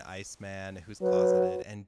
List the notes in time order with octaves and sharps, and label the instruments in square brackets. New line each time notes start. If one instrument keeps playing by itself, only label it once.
[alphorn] F#3 [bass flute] B4